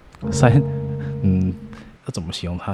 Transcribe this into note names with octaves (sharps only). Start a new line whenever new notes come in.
F2 C#3 G#3 A3 A#4